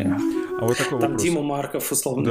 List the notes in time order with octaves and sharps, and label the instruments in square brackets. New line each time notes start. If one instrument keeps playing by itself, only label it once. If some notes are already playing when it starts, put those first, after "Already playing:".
[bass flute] C#4
E4
F#4
F#4
F#4
E4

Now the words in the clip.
Mm. А вот такой Там вопрос. Дима Марков, условно.